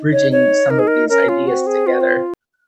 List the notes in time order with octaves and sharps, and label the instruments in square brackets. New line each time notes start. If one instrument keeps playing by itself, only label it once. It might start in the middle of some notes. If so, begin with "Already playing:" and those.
Already playing: [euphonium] D#4
[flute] C#5
C#5
[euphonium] D#4 [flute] A#4
[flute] G#4
A#4
[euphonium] C#4 [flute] A#4
[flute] F4
[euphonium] C4 [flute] F#4
[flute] G#4
[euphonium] C4 [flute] F4
[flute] F#4
F4